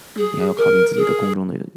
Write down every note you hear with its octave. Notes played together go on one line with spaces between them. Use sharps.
G#4
A#4
G#4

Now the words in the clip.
嗯。你还要考虑自己的公众的